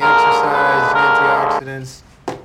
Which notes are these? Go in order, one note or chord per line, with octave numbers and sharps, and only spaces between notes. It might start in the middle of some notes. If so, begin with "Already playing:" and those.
Already playing: D#2 D3 G#3 A#4
B4
A#4